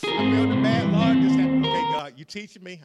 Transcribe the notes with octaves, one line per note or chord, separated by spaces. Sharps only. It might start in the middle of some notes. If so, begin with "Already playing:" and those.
G#4 A#4
G#2 C4
A2 C3
G2 E3
D#2 C4
A#4